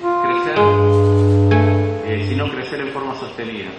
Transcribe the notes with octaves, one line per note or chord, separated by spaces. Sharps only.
F4
G2 G#3
A3 G#5
G2